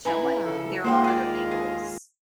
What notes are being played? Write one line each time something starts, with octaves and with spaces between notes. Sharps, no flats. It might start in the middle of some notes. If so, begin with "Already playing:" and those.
D#4 E4 B4 G#5 B5
C#3 F3 A4
D#2 G#3 A#3 F4 C5 F#5 G5
G#4 D5
G#4